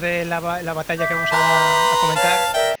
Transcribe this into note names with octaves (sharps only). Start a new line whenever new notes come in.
E5 D6 G6
B4 A#5 C6
B4 C#5 F5 A5
A#4 D5 E5 G5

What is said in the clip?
de la, ba- la batalla que vamos ahora a comentar